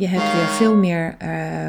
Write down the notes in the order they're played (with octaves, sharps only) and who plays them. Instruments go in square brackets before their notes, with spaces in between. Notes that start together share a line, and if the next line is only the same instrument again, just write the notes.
[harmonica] D#3 [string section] G3 F5 [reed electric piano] G#3 [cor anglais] C#5